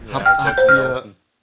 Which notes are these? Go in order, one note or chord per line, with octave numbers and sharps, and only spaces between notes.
G5 F6
G6
C5
F6